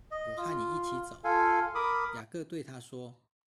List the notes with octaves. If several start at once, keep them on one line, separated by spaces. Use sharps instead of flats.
D#5
F4
F4 A4 F5 G#5
A#4 B5 D6 D#6